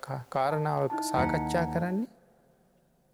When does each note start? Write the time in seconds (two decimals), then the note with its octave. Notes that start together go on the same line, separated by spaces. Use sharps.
0.48 A5
0.90 D#4 E4 A5
1.15 D#2 F#5